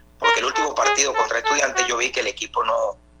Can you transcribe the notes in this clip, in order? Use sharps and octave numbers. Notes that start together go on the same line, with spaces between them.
A#4
A4
G#4
A4
A4
F#4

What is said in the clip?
porque el último partido contra estudiantes yo vi que el equipo no,